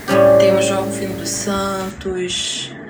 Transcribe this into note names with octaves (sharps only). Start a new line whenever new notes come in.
A2 G3 C#4 G4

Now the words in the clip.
temos João Rufino dos Santos,